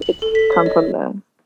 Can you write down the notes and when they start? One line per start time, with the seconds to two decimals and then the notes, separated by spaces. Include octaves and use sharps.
0.02 F#7
0.22 A4
0.35 B6
0.52 C#5
0.66 D#5